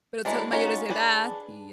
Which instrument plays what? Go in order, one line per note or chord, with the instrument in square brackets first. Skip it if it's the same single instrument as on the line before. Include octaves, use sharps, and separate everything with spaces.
[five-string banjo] E3 F#3 G#3 D4
C#4 D#4 F4 F#4 C#5
D4 G#4 B4